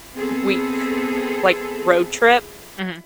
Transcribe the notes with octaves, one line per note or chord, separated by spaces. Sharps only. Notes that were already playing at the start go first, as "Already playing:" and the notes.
B3 C4 G#4 A4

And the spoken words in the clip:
week, like road trip Mhm.